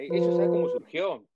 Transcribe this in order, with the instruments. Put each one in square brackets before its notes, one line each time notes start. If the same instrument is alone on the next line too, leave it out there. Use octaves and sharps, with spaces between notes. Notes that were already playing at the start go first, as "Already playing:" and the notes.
[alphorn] F3 [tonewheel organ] B4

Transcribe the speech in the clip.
E, eso, ¿sabes cómo surgió?